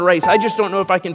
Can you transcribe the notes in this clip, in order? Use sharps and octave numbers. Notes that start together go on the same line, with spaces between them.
A5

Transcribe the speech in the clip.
race. I just don't know if I can